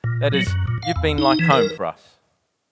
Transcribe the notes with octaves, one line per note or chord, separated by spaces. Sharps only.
A#2
F#3
F#2
A#2
F5
E2
D#4
E3
A#4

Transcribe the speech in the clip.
That is, you've been like home for us.